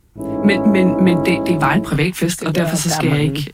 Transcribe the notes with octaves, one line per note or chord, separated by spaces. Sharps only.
A1 G#2 C#4 D#4 E4